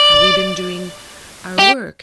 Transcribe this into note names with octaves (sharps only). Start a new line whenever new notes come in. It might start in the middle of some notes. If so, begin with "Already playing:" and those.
Already playing: D5
G4